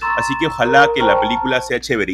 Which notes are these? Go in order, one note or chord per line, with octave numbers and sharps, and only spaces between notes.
A#5 C6 C#6 E6 A6 E7
A#4 A#5
C5 G5 A5 A#5 C#6 F6
A5